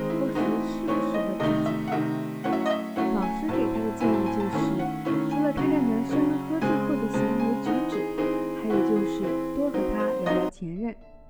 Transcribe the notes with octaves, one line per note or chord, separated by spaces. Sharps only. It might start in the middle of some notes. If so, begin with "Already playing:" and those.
Already playing: D#3 G#3 C4 D#4
E4
E3 A3 C4 D#4 F#4
E3 A3 C4 D#4 C#5
D#5
C3 D#3 A3 D#4 D#5
E5
F#5
C3 D#3 A3 D#4 E5
F#3 A3 C#4 E4 F#5
E5
F#5
D#5
E5
F#3 A3 C#4 E4 F#5
G#5
A2 F#3 C4 E4 A5
A5
A2 F#3 C4 E4 G#5
A5
G#5
A5
D#3 A3 C#4 E4 G#5
F#5
D#3 A3 C#4 E4
G#5
C#3 F#3 C#4
C#3 F#3 C#4
C#3 G#3 C4 G#5
C#3 G#3 C4 A5
G#5
E3 C4 D#4 F#5
G#4
E3 C4 D#4 G#4
E3 C4 E4 F#4
G#4
E3 C4 E4
F#3 C4 D#4
C5
F#3 C4 D#4 D#5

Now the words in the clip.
或是适不适合自己。老师给他的建议就是，除了看看男生喝醉后的行为举止，还有就是多和他聊聊前任。